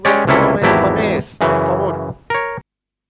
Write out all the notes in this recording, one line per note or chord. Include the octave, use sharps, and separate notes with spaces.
G#3 C#4 G4 C#5 D5
C#2 C3 A#3 C#4 E4 A4
G#1 E2 F#3 E4 G4 A5
F#2 C#3 E3
A#4 C#5